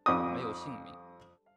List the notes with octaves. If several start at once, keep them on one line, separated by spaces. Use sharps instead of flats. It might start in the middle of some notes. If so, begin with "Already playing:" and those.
F2 D6 D#6